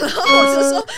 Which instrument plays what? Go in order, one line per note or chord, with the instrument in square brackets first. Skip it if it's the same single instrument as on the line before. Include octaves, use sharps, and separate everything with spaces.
[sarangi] C#4 [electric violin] C#6